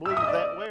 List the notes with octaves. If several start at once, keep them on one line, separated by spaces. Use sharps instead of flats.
E6
E5
D#6
D#5
D5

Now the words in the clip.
believe that way,